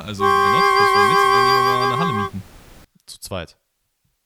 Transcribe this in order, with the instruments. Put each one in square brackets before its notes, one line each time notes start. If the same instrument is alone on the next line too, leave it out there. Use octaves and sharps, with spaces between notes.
[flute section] G4 C6 C#6